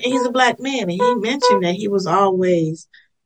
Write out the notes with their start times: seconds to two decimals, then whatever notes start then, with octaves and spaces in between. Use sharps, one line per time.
0.12 B4
1.00 B4
1.42 B4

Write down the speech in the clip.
he's a black man, and he mentioned that he was always